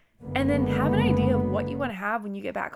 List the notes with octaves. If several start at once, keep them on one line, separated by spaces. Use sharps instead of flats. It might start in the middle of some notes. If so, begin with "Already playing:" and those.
F#1 D3 G#3 A#3 B3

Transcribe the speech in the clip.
And then have an idea of what you want to have when you get back